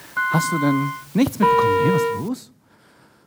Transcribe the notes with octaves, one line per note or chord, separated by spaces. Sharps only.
C6 F#6
A#4 B5